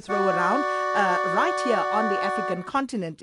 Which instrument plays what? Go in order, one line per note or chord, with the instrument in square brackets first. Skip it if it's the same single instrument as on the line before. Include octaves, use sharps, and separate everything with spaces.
[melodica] F#4 D5 F#5